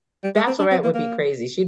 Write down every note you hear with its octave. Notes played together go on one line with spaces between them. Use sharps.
G3
G#3
C4
D4
C4
A#3
A#3